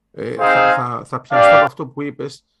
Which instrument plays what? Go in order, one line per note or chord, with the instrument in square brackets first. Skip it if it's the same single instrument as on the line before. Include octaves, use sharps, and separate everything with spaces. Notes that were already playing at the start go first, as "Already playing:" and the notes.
[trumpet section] C4 D#4 G#4 C5 F5
D4 G4 D5 F5